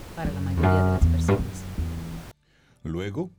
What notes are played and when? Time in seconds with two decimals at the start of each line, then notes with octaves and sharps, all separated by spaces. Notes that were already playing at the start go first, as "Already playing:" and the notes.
0.25 F#2
0.57 E2
0.63 F#2
1.01 E2
1.28 G2
1.39 F#2
1.78 E2